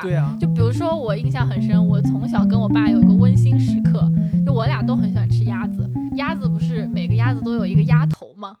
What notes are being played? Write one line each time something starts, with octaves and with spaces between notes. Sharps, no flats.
D3
A3
E3
A2
D4
G#3
D#3
C3
C3
A3
F3
C#3
C4
A#3
G3
B2
D4
A#3
F#3
A#2
A#2
C4
A3
E3
E3
G#3
F3
C3
C3
A#3
F#3
A#2
A#2
A#3
G3
B2
C#4
C4
G3
E3
E3
A#3
F3
A#2
C#4
A#3
F#3
D#3
D#3